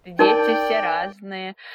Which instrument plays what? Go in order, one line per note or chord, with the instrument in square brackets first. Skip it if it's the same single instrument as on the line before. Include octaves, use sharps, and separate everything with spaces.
[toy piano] D#4 A#4 A5 [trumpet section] D5 G5